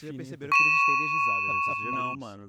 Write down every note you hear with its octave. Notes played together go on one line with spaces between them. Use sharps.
C#6 D#7 E7